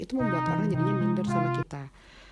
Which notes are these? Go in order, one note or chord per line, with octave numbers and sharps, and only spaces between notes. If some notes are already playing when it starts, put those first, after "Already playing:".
C3 D#4
E3
C3 D#4
G#3
C3 F4